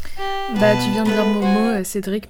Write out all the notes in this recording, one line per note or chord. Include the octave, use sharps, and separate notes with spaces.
G4
B2 B3 B4 A5
B3 A4 B4 E5
C4 F#4 G#5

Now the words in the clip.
Bah, tu viens de dire mon mot, euh, Cédric.